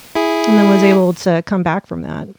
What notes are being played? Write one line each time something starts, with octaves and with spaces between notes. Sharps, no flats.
E4 G#4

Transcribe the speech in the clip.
And then was able to come back from that.